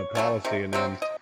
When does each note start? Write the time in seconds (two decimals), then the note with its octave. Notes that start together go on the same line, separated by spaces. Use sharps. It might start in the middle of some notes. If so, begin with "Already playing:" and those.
Already playing: C#5
0.15 C#3 F#3 A3 C#4
0.45 C3 D#3
0.73 C3 F#3 C4
1.02 D#5